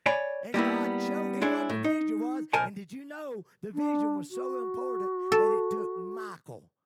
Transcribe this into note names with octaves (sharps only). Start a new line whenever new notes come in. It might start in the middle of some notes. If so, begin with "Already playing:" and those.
C#5 D5 G#5 B5
G3 A#3 B3 E4
G#3 D4 E4 G#4 C#5
A2
D#4
B1 A#4 C5 G#5 A5
D4
F#4
A4